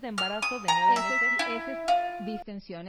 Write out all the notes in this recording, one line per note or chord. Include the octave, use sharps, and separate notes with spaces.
F6
D#6
A#5
E5
E4
F4